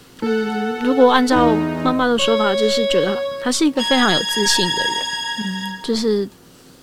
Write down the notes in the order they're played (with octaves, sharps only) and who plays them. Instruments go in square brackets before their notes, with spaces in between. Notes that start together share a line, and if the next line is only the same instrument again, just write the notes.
[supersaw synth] A4 F#5
E2 D#4
[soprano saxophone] C#5
[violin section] A#5 G#6